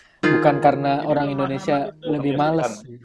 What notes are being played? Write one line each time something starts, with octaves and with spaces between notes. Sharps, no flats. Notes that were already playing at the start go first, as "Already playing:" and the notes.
D#3 F4 G#4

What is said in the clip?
bukan karena Jadi orang Indonesia itu lebih males.